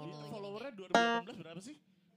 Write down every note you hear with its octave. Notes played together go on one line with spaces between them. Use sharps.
A#3